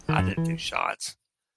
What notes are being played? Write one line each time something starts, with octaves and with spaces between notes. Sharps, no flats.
D#3
F#2
G2
E3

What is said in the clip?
I didn't do shots,